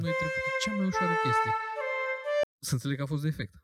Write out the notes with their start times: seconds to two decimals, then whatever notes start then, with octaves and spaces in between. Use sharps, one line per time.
0.05 C5
0.92 A4
1.76 D5
1.80 C5
2.24 D5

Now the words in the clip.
noi trecute. Cea mai ușoară chestie. Să înțeleg că a fost de efect.